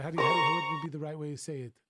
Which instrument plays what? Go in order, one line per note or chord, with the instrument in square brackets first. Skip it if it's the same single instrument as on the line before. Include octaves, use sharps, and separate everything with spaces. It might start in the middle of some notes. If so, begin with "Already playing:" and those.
[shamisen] A#4 C5 [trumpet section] A#5 C#6